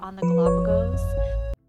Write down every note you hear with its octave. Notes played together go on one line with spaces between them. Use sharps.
F3 B4
G1 C#5
F2
G1
A1